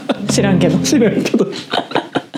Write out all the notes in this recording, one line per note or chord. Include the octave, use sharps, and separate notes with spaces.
G3
F2 C#3 F3 G#3 A3 C4
F3